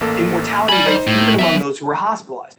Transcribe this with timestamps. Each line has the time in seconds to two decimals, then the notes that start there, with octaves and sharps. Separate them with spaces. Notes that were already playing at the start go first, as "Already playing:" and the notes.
0.01 A1 A#3 A4
0.69 D5 G#5 B5
0.85 D#4 C5
1.07 A2
1.39 F#3 B3 E5